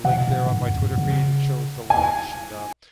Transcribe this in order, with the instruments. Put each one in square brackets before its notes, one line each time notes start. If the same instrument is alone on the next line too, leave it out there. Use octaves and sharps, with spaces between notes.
[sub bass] B2 [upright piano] F#5
[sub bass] A#2
A#2
G#2
F2
F#2
C#3
[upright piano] G#5